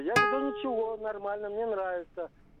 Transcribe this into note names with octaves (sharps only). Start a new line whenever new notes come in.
G#4